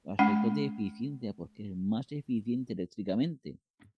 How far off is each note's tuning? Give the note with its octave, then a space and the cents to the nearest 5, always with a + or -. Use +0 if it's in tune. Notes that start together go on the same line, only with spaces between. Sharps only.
G#3 +35 C#4 +25 F#5 +30